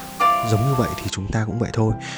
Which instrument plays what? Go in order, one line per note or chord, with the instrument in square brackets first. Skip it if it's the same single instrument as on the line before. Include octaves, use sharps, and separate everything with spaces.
[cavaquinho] E4 D5 F5 D6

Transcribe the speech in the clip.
Giống như vậy thì chúng ta cũng vậy thôi.